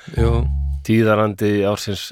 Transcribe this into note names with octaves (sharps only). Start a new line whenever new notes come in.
C#2